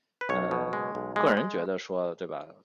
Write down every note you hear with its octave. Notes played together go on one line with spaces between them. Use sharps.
B4
B1 C#5
B2
G#3
B1
G#3
G#3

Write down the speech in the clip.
嗯，个人觉得说，对吧？